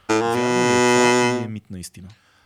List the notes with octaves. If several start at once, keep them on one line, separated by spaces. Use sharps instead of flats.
A2
A#2
B2